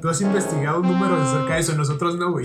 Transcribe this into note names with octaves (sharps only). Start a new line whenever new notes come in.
C3 D#3 F3 G#3 A3 C#4
C4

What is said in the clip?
tú has investigado números acerca de eso, nosotros no, güey.